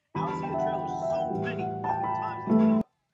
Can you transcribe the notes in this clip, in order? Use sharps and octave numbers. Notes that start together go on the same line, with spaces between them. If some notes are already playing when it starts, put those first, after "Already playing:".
E2 D3 G3 B5
A5
B5
G5
E5
F#5
G5
F#5
E5
G5
F#5
A2 E3 G3
F#5
A5
G5
B5
G2 E3 A3